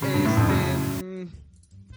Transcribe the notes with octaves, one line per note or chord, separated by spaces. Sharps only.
C#3
G2
A2
F2
C#3